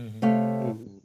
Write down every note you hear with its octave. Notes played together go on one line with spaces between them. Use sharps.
C3 A3 C#5 F5